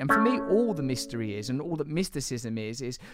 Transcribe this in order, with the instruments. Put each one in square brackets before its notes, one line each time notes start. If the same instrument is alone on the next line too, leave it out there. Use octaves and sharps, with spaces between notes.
[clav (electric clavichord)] A3 C#4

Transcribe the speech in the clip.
And for me, all the mystery is and all that mysticism is, is